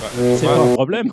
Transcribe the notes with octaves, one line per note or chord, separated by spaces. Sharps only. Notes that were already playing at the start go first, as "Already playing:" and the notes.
B2
B2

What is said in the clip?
Bah, C'est pas un problème.